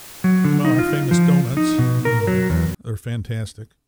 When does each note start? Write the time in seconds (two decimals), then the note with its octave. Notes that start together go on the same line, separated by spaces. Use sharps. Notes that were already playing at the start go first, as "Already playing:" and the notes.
0.24 F#3
0.45 D3
0.65 D#4
0.79 F4
1.11 F3
1.57 D#4
1.79 B2
2.05 A#4
2.27 F#3
2.50 E2